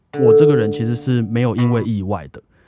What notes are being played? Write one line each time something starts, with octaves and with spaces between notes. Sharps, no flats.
D3
B2